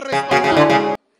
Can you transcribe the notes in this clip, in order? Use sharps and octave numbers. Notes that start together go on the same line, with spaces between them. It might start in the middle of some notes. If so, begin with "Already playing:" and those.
C#3
C#3 F#4
C#3
E4
D3
C#3 G#3